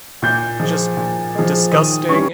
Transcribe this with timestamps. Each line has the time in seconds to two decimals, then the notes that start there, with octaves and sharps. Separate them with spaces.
0.22 A#2 G6
0.60 F3 G#3
0.97 A#2
1.35 F3 G#3
1.71 D#3 D#6
2.09 G3 C#4 C#6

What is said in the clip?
just disgusting